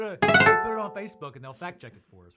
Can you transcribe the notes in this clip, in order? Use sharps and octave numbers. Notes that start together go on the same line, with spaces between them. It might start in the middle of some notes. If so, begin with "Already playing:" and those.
G#4
E5
F#5
C5
A4